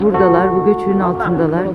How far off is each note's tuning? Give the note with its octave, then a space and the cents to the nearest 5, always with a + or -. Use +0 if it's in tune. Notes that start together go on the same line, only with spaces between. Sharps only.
F#4 -15 A4 +20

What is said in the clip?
buradalar, bu göçüğün altındalar.